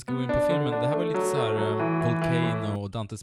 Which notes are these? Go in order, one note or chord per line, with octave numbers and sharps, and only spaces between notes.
B3
D4
D3
D4
A3
F#3
A3
F#3
E3
E3
E3
A2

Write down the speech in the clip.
ska gå in på filmen, det här var lite så här uh, Volcano och Dantes